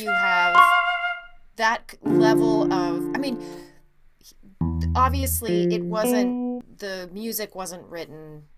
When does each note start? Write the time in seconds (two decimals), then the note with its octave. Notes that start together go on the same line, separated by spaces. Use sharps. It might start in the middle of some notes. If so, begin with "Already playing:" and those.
0.06 F5
0.55 C6 C#6
2.06 D3 F3
4.61 E2
5.49 F3
6.04 B3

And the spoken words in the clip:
you have that level of I mean, obviously it wasn't the music wasn't written.